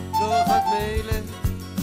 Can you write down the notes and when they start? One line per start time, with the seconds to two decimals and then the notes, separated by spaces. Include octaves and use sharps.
0.13 A5
0.30 F5
0.48 G5
0.65 A5